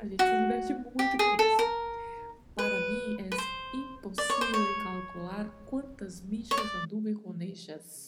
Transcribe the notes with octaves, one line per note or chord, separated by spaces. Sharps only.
F#4
G4
G#4
A4
A#4
B4
B4
C5
D5
C#5
C5
C#5
C#5
D5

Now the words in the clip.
A gente se diverte muito com isso. Para mim é imposible calcular quantas millas anduve com.